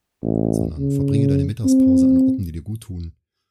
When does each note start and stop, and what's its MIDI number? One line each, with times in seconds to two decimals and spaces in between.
0.23 0.65 33
0.78 1.46 49
1.65 2.34 60